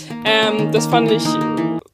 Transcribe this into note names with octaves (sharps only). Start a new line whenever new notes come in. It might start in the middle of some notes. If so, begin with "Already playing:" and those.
Already playing: D#3
A#3
A#3 C#4
A#3
D#3
A#3
E3
A#3
A#3 D#4
A#3
E3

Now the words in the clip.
Ähm, das fand ich äh,